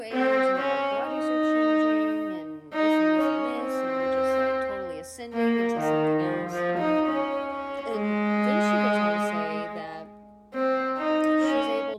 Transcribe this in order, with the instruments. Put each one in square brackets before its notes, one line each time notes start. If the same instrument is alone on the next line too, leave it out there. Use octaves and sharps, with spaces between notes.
[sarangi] C4
C#4
D#4
D#4
C#4
C4
A#3
D#3
F3
F3
D#4
C#4
C#4
G#3
C4
D#4
C#4